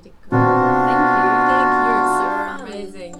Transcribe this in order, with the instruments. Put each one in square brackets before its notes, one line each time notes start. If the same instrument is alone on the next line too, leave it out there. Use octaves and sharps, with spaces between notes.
[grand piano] B2 B3 C4 [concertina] D4 F4 [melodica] F#4